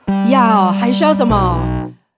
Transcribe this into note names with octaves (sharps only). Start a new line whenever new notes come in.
G3
B1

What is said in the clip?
要，还需要什么？